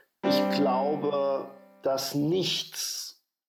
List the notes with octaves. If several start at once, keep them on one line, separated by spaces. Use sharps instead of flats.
G3 C4 D4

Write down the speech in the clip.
ich glaube, dass nichts